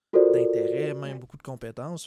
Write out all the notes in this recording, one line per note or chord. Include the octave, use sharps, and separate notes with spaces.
F4 F#4 A4 A#4 C5 D5